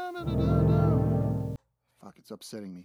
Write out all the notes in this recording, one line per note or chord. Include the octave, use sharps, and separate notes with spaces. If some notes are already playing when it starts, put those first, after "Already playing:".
C#2 A2 C3 D#3 G3 A3